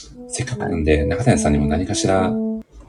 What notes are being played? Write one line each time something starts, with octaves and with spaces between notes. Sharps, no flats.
B3
G#3
B4
A3
E4
A3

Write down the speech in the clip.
せっかくなんで、中谷さんにも何かしら、